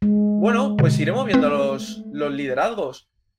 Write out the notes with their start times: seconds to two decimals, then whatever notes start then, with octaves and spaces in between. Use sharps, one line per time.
0.02 G#3
0.79 B2 D3
1.34 A3 C4 B4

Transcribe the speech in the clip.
bueno, pues iremos viendo los, los liderazgos.